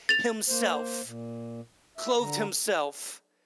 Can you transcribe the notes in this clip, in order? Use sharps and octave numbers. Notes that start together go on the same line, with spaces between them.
A6 F7
A#3 C5
A#2
E5
D3 A#5